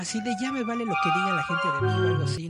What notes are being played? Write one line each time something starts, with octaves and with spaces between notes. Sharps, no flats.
F#5
D6
G5 D6 D#6 F6
C#5 C6 F6
G#2 F#4 G6
C#3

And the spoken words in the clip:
Así de ya me vale lo que diga la gente de mí o algo así,